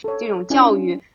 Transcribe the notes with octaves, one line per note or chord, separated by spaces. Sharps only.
A4 C#5
C#4 D4 E4 F4 G#5